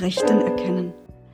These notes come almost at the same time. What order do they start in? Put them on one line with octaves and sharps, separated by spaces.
C5 G#4 D4 B3